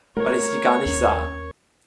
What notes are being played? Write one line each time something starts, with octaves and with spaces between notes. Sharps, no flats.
A3 A#4 C#5
D#2 C#4